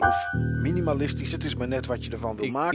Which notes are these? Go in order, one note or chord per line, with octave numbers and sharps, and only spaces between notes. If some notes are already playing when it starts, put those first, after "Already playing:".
F5 G5 D6 F#6 G6
D#1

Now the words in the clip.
Of minimalistisch. Het is maar net wat je ervan wil Ik, maken.